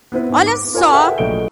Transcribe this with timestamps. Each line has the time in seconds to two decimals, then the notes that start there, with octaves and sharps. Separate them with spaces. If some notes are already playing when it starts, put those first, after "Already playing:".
0.12 B3 C4 E4 B4
0.29 G#2
0.46 D6
0.73 F4 A#4 C#5 G#5
0.91 G#4 A4 B4 E5 F#5 G5
1.18 A#1 F#3 A3 D#5 D7 G7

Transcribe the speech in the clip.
Olha só